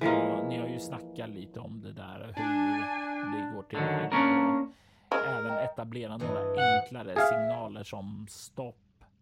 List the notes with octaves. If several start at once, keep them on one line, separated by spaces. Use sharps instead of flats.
E3 F3 G#3 A#3
D4 G#5
D3 D#3 F#3
A#3 C#4 D4 A#4
G#3 A#4
D#5 G5 A#5
G2 E3 D#5
F#5
G#4 E5 F5